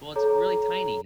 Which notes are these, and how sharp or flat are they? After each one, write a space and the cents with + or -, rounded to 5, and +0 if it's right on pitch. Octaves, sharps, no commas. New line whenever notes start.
A4 -40 C#5 +0 A#5 +0